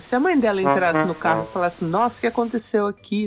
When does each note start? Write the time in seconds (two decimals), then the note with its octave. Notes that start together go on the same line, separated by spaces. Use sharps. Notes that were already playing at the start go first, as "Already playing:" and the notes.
0.64 C#3
0.93 D#3
1.23 A2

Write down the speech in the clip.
Se a mãe dela entrasse no carro e falasse: "Nossa, o que aconteceu aqui?